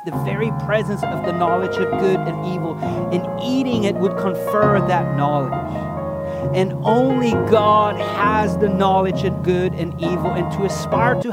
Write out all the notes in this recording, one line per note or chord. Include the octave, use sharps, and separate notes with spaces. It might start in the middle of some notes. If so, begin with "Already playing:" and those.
Already playing: G#5
D#2 C#3 G#3
G#1 G#2 G#3 F5
D#5
A#4
A#4
A#4
G#1 G#2 D#3 G#3 F5
F5
A#1 A#2 F3 G#3 F5
C#5
G#4
G#4
A#1 A#2 F3
D#5
C#5
A#4
C#5
C#2 C#3 F3 G#3 D#5
F1 D#2 D#3 G#3 F5
D#5
C#5
D#2 C#3 F3 G#3
A#4
G#4
G#1 G#2 F3 G#3 A#4
G#4
D#5
F1 F2 D#3 G#3 A#4
C#5
D#5
F1 D#2 C#3 G#3 D#5
F1 D#2 D#3 G#3 D#5
F5
D#5
C#2 C#3 F3 G#3 C#5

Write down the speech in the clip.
the very presence of the knowledge of good and evil, and eating it would confer that knowledge and only God has the knowledge of good and evil. And to aspire to